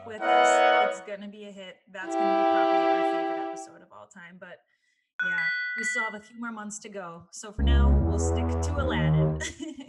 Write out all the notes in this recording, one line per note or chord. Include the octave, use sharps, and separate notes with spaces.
B3 E4 A#4 C#5 D#5 F#5
E4 G4
F#6
B6
B6
C#2
E2
D#2